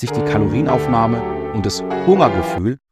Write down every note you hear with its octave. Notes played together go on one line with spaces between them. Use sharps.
D3 G#4 A#4
D2
D3
D2 G4 A4
F#3
D2
F#2
F#2
F#2
C#3 F#4 G#4
E3 F#4
F4 G4
F#2